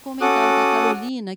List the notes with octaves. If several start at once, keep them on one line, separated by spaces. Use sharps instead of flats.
C#4 F#4 A4 D6 D#6 F#6